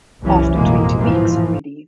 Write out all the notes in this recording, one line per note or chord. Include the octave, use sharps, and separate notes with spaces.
F#1 C2 F#2 E3 C#4
A1 F2 B2 G#3 A#3
G#2 E3 F3